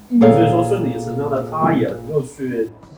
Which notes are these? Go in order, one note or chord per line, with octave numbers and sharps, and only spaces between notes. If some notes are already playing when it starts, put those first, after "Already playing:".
A#2 G#4 A4 C#5 F5